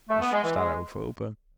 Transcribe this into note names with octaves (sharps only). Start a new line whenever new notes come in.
A3
B3
G#3
E3
G#3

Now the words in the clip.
Dus sta daar ook voor open.